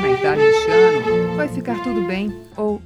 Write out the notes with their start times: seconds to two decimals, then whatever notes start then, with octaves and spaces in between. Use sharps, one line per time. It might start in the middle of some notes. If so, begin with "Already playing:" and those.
Already playing: G4
0.36 A4
0.69 A4
1.02 A#2 F3 A4
1.69 F4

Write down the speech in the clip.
na Itália este ano, Vai Ficar Tudo Bem ou